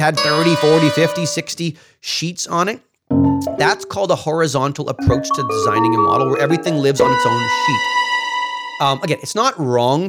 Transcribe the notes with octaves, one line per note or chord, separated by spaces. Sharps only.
D#4 B4 C#5 D5
F#1
A5
E5
G4
C#4
D#5
C#6
A4
G#4
E4
G#4
A#4
A#4
D4
D#5
B4 A#5 B5